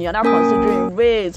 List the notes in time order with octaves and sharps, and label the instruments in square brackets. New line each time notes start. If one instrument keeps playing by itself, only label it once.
[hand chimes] A#3 C#4 A#4 G#5 D#6